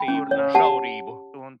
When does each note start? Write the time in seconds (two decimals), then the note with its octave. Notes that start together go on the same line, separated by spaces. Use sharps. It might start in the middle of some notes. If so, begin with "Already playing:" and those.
Already playing: G5 B5
0.08 C#4
0.31 C#5
0.55 G4 F#5 A5